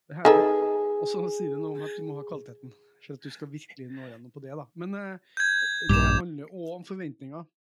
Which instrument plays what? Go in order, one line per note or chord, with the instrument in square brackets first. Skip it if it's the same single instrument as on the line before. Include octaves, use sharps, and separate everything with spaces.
[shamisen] D#4 A4 B4 [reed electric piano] G#4
[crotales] G6 G#6
[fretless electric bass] A#1 G2 [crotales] D6 E7